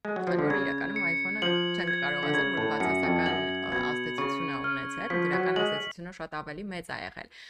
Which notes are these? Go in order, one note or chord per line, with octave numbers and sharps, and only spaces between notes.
G#3
F#3
F3
D3
C#3 G#6
C#7
F3 F#7
G#6
D3
C#3 G#6
A2
F#2 C#7
F2
F#2 F#7
B2 G#6
C#3 C#6
F6
F3 B6
F#3
G#3 F#7